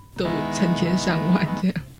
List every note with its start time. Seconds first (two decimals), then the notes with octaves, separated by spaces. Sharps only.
0.24 D#3 G#3 B3 E4
0.85 D#3 G#3 B3 E4
1.46 D#3 G#3 B3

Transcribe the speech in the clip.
都成千上万这样，